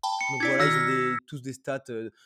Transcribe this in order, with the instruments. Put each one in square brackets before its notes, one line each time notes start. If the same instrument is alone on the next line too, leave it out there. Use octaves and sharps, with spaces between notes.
[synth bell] G5 A5 B5
[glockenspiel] C#7
[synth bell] D4 E4 D5 [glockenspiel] G#6 B6
[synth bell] D#3 F#4 F6 [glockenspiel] E6 A#6
[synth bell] F6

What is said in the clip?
Donc voilà, ils ont des, tous des stats euh,